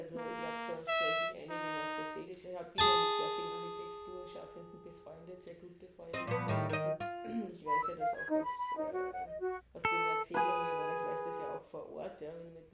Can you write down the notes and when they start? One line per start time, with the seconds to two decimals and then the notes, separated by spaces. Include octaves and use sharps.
0.17 A#3
0.88 E5
1.50 D#4
2.78 G#4 G#5 A5
6.13 C4 D#5
6.27 A#2 F3 B3
6.48 A2 D#3 G3
6.70 D#3 D#5
7.00 F4
7.67 B5
7.83 E6
7.99 F5
8.14 G#6
8.29 D#4
8.44 B5
8.57 B5
8.77 D#4
8.92 F#4
9.13 F#5
9.26 D#5
9.40 F#4
9.85 A4
10.34 G#4 B4